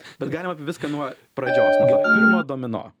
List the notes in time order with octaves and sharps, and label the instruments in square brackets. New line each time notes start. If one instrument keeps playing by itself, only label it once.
[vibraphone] D4 C#5 D#5 [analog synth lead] G5
[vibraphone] A3 F#4 G5 [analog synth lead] F6